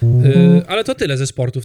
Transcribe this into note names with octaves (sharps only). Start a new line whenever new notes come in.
A#2
B2
C3
F3